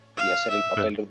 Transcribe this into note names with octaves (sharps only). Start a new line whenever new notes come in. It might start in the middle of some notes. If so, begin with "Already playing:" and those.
F5
E5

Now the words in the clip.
y hacer el papel,